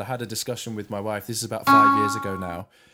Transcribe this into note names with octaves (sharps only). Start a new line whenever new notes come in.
C#4